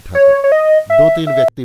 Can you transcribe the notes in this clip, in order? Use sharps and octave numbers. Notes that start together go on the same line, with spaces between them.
C#5
C#5
D#5
E5
E5